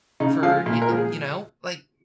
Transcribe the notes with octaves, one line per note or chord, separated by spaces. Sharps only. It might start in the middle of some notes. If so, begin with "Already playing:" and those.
C#3 D#4
F3 G#3 F5
A#2
A#4
F3 G#3
G#4